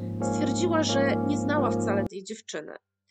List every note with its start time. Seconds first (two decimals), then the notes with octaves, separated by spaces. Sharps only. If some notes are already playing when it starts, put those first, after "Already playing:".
Already playing: G#2 F3 A#3 C#4
0.20 G#2 F3 A#3 C#4
0.89 G#2 F3 A#3 C#4
1.57 G#2 F3 A#3 C#4